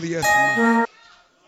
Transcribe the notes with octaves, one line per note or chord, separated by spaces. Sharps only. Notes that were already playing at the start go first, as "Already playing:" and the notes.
D#5 G#5
A#3